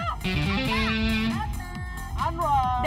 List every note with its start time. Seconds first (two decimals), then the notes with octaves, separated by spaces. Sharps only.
0.25 F#3
0.36 D3
0.46 G3
0.57 C4
0.68 A3